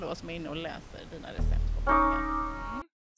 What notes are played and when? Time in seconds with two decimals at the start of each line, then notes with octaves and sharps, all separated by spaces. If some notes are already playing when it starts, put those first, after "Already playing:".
1.39 D#1
1.87 C#4 D#4 D6